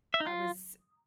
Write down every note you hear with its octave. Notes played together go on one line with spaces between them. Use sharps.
E5
D#4
F4